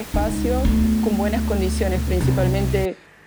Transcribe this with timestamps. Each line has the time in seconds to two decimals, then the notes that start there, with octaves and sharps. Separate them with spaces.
0.14 C#2 D#4
0.65 D2 B3
2.21 C2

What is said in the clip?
espacio con buenas condiciones, principalmente